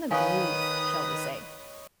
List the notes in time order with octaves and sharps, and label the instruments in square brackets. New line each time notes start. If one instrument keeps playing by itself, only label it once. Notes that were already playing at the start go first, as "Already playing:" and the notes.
[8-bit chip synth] D#3 B4 [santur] C#5 D#5 [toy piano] F5 G#5 [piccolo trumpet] D#6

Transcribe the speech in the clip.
the groove, shall we say.